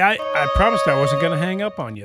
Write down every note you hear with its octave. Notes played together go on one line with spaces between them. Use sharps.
D#4 C#5
D#5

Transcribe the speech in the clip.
I, I promised I wasn't going to hang up on you.